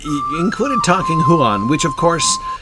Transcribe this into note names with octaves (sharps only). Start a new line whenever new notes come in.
E6
D6
F6
E6
D6
A#5
D6
C6
C6